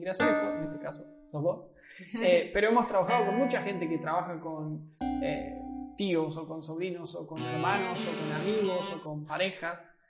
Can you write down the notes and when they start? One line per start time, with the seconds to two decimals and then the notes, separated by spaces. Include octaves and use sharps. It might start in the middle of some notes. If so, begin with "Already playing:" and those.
0.20 D4 D#4
3.07 F3 B3 F#5
5.01 A#1 C4 D4 F#5 G5
7.38 B2 B3
7.72 A#3
7.95 G3 A3
8.65 G3 B5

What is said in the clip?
quiere hacer esto, en este caso sos vos. Eh, pero hemos trabajado con mucha gente que trabaja con eh, tíos o con sobrinos o con hermanos o con amigos o con parejas.